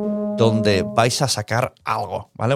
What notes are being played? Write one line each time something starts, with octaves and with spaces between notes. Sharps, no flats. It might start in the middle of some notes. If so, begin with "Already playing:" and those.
Already playing: G#3